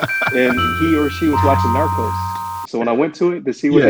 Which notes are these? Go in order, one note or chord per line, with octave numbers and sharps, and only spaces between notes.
G6 D7
F2 E6 F#7
F#2 A#5 C6 D#6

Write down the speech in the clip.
and he or she was watching Narcos. So when I went to it to see what yeah.